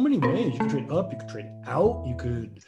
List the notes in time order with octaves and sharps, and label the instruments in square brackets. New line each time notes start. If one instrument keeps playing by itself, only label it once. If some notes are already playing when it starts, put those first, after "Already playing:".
[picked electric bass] A#2 C#3 [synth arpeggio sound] B3 C4 A#4
[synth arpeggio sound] A3
[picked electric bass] A2
E2 E3 B3